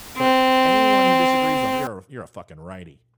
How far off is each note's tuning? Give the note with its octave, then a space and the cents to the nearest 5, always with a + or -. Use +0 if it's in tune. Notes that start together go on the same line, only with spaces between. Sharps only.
C4 -10